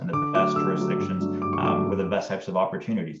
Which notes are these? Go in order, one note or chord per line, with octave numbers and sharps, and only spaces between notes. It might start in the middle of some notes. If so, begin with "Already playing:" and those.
D3 D6
F#3 A3 D6
D3 E6
F#3 A3
G2
F#3 A3 D4
G2 D6
C#6
F#3 A3 D4 D6
F#2